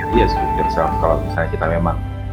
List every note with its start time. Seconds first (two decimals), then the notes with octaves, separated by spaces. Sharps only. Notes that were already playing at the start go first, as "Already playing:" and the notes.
Already playing: E2 D3 A3 A5
0.14 A5
0.36 G5
0.59 A5
0.82 G5
1.04 E5